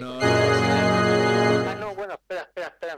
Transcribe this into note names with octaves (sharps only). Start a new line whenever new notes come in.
F#2 A#2 G#4 D#5 F#6 C7